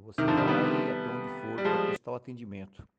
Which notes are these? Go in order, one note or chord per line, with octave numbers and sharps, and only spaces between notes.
C3 D#3
D3 F3
D#3 G3
G3 B3
G3
F3 G#3